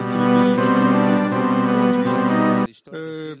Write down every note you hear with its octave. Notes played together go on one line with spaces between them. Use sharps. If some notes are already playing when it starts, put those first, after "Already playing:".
Already playing: B2 G3
B3
B2 G3 C4
D4
B2 G3 C4
B3
B2 G3 C4
D#4